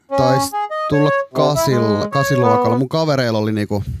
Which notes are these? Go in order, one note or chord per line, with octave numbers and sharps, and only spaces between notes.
C#4
G#4
D#5
C#5
C3
E4
G#3
C#5
B3